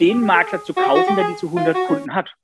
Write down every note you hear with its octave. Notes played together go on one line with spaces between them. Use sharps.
G4
G4
A4
G#4
F#4
G4
F#4
G4
G#4
F4
F#4
C#4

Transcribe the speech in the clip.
den Makler zu kaufen, der diese 100 Kunden hat.